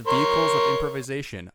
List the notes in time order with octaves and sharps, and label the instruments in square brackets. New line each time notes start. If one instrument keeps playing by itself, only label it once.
[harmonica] A#4 C#5 C6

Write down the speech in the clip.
vehicles of improvisation,